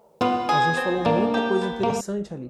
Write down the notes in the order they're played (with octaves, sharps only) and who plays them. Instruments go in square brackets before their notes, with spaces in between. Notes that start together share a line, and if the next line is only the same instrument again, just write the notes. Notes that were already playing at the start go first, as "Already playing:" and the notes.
[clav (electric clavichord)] B3 [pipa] F4
[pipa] G#4
C4
[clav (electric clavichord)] A#3 [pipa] D4
[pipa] G4
B3
[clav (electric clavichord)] A#3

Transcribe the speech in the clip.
a gente falou muita coisa interessante ali.